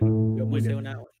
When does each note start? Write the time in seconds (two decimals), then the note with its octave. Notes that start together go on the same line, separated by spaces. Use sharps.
0.01 A2